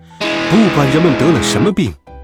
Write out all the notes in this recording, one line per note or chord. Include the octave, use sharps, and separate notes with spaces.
E3 G#3